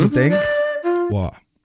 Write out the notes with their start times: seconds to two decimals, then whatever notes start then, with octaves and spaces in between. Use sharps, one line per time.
0.11 D4
0.29 D5
0.84 F4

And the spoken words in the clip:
so denke, boah,